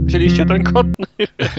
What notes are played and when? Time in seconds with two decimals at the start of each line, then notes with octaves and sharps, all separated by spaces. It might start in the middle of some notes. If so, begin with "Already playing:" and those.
Already playing: D2 C3 E3
0.26 F3